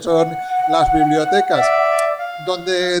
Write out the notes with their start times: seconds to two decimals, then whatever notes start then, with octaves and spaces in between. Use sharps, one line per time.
0.10 F#5
1.54 D5 E5 D6
2.19 F5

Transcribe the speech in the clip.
son las bibliotecas, donde